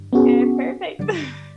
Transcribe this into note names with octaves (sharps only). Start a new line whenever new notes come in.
B3 C#4 F#4 G#4